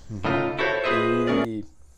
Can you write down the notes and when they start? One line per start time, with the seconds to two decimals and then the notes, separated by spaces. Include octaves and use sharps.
0.25 A2 C#3 D#4 F4
0.59 E4 F#4 A4 C5 C#5
0.84 F4 G#4 B4 C5 D#5 E5
1.27 A3 C#4 G#4 A#4 D5